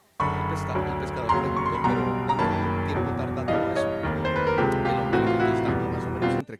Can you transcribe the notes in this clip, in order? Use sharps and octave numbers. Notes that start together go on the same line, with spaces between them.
F#1 F#2 D3 B5 C#6
D2 D3 F#3
F1 D#2 C#3 F#3 A#5 C6
C#6
C6
B5
B1 B2 G3 A#5 C6
A#5
F#1 F#2 D#3 F#3 A#3 A5 B5
E1 E2 B2 F#3
G2 E3 G3 D#5 F5
C#5 D#5
F1 D#2 D#3
C5
B4
A#4
C#2 C3 F3 G#3 G4 A4
F4 G4
A1 A2 E3 A3 C4 F#4
F4
E4 F#4
F1 E2 B2 G3
B2 G3 C4 F4